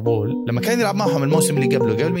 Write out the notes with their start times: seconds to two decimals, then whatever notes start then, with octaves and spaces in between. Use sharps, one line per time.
0.06 D4 A#4
0.31 B3
0.56 F#3
0.81 C#3
1.06 C#4 B4
1.31 F#3 A#4
1.56 A#3 G4
1.81 B2 A#4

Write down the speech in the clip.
Bowl. لما كان يلعب معهم الموسم اللي قبله قبل ما